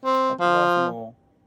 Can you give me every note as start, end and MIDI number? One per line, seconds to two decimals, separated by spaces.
0.05 0.32 60
0.40 0.86 53